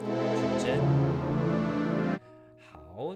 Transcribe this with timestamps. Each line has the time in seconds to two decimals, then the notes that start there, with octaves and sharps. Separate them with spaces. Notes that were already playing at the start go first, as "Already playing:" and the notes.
Already playing: B2 G#3 C4 E4 A4
0.53 E2 C#3 F3
1.16 E3 A3 D4
1.80 G3 C4 F4